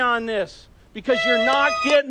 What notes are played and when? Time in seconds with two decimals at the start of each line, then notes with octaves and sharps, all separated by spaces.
1.09 E5
1.64 D#6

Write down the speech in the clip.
on this because you're not getting